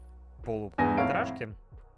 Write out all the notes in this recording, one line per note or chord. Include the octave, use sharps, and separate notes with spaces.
E2 G2 B3 G#5 A#6
G#1 F2 A2 C#5 F5 D7